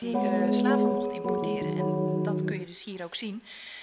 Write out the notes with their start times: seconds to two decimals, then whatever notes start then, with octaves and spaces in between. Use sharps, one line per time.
0.02 A#3
0.14 G#3 B3 G#4 C#5 F#5 B5
0.70 G#4 C#5 F#5 B5
1.24 F#3 A#3 G#4 C#5 F#5 B5
1.42 E3 G#3
1.61 D#3 F#3
1.79 G#4 C#5 F#5 B5